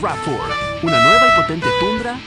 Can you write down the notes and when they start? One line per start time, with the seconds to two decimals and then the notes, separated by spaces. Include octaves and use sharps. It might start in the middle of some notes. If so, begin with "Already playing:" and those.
0.12 A4
0.49 D5
0.88 E5
1.63 B4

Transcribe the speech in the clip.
RAV4, una nueva y potente Tundra